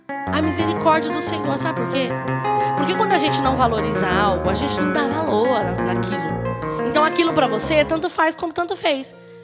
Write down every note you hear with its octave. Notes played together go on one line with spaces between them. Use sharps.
C#4
F#2
F4
G#2
D#3
A#3
F4
G#2
C3
C3
F3
C4
C3
C3
G#4
C3
F#3
C#4
G#4
C3
D#2
D#2
D#3
F#3
D#2
D#2
G#2
G#2
F#3
A#3
G#2
G#2
C#4
A#1
A#2
F#3
C#4
A#1
C5
D#3
A#3
F4
C5
D#3
C4
C#2
C#3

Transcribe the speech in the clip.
a misericórdia do Senhor. Sabe por quê? Porque quando a gente não valoriza algo, a gente não dá valor naquilo. Então aquilo para você tanto faz como tanto fez.